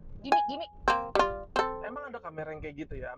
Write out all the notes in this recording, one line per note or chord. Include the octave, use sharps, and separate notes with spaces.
G#5
A#3 C4
G3 F4
C4 A4